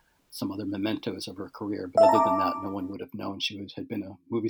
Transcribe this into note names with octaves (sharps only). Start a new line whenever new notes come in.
E5
A5
A#5
D6